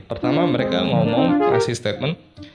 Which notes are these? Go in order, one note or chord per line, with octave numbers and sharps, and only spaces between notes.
D4 F4
G#3 C4
D3 F3
A#3 D4
C4 D#4
D4 F4
F4 G#4
G4 A#4